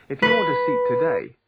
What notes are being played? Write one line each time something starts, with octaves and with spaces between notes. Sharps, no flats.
B4